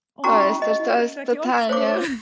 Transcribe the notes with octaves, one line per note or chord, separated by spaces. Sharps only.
C#4 F#4 A#5 C#6
D#5
C5 C#5 D6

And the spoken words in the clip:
To o, jest też, to jest totalnie,